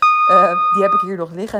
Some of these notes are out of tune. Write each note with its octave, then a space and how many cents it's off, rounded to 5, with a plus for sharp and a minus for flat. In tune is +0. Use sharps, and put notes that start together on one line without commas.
D#6 -15